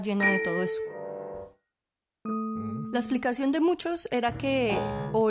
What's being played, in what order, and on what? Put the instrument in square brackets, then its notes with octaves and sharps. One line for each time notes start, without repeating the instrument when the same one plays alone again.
[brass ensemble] A4 [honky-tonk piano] A#6 D7
[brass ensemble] D2 G2 D#3
[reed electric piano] A3 D#6
[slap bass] D#2 A#2 D4
[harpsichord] C#2
[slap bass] C2 D3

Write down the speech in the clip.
llena de todo eso. Mm. La explicación de muchos era que o